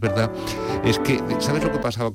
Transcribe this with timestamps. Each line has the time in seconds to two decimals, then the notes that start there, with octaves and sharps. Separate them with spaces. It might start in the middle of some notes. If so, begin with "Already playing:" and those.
0.06 A2 D5
0.22 F#3
0.37 A2
0.53 F#3 A4
0.69 G2 G4
0.84 G2 A4
1.00 B3
1.15 E3
1.30 A3 B4
1.45 G2
1.61 A3 C5